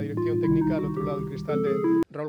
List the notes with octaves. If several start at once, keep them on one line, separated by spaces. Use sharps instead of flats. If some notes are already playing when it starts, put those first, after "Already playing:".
Already playing: A2 E3 G3 A#3 D#4
F4
C2 C3 D#3 G3 E4
D#4
F#4
G4
C#3 F3 G#3 C4 A4
G#4
E4